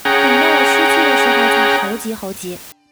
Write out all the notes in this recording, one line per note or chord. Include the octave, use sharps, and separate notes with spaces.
C#4 G#4 F#5 G5 A#5